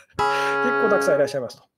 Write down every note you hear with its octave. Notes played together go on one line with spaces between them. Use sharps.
C#3 C#4 G#4 G#5 B5 E6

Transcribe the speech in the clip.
結構たくさんいらっしゃいますと。